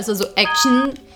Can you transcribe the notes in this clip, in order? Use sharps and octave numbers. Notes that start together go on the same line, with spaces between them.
A#5 D#6 G#6 D#7 G7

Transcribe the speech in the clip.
Es war so Action